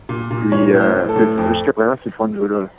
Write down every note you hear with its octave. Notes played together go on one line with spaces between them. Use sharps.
A#2
A#2
E3 C#5
A2
C5
A2
A4
A2
F2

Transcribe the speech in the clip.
puis c'est, jusqu'à présent, c'est le fun de jouer là.